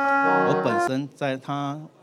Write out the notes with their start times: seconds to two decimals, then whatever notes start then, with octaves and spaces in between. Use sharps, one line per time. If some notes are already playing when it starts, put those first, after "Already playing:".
Already playing: C#4
0.24 D#3 F#3
0.69 F4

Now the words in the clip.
我本身在它